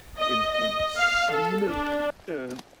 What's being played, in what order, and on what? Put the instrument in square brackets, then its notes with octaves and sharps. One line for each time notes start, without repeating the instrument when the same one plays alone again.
[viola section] D#5
D#5
F5
A4
D4